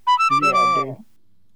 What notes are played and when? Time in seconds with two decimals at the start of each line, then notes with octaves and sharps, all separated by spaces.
0.07 B5
0.19 E6
0.30 D6
0.42 E6
0.53 D6